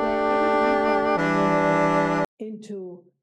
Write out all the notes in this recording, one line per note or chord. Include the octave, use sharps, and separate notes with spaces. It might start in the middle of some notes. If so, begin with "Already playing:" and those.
Already playing: A3 D4 G4
E3 G3 D4